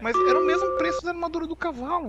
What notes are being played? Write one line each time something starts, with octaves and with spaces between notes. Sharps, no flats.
F#4 D6
C5
C5
C5
C5